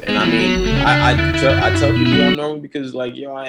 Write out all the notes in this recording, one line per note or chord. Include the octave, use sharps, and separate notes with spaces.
G#3 B3
F#3
E3 B3
F#3 F#4
F#1
A3
C#3
C#4
C#3 D4
E2
D3 E4
D3 E4
F#2 E4
F#2 F#4
E4
B2
B3
E4
F#3 F#4